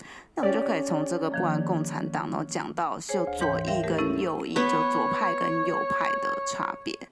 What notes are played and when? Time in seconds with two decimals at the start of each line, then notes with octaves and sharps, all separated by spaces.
0.43 C#4 G4 D5
1.32 D#3 F3 A#3
3.09 G#4 C5 C#5 G#5
3.27 D2
3.41 G#2 E3 C#5 G5 C6 G6
3.67 A#4 E5 F5 G5
3.83 A3 G4 A#4
3.98 A3 C#4 E4 A4
4.56 B3 B4 C#5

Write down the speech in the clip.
那我们就可以从这个不管共产党，然后讲到就左翼跟右翼，就左派跟右派的差别。